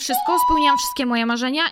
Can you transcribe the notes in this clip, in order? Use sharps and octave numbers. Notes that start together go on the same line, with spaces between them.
F#5
G#5
A5
B5